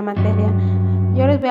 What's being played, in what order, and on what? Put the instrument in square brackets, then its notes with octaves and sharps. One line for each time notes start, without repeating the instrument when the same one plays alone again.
[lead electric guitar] G2 F#3